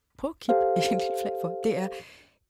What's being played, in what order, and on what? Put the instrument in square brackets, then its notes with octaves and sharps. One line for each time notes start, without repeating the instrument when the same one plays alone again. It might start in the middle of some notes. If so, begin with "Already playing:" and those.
[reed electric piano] G4 A4 C5 F5